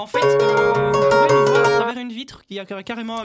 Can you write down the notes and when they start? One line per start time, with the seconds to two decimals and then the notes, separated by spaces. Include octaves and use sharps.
0.14 B4
0.22 C#3 C#5
0.40 A#4
0.49 A#3
0.57 A#4
0.75 C#3
0.94 C#5
1.02 F#3
1.11 A#4
1.29 C#3 C#5
1.47 B4
1.55 A#3
1.64 A#4